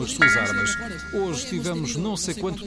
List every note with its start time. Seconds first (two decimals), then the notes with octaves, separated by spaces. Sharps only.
0.22 F6 G#6 A#6 B6 C#7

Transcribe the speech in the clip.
as suas armas. Hoje tivemos não sei quanto